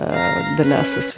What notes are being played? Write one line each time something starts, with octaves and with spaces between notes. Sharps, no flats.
F5 A#5
C#4 B4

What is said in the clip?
Det läses.